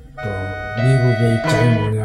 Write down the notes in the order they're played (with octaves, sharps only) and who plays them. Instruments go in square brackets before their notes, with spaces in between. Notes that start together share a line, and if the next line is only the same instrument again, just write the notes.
[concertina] D#5 F#5
[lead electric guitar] E5
[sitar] D#3 B4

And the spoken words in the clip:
또 미국의 입장이 뭐냐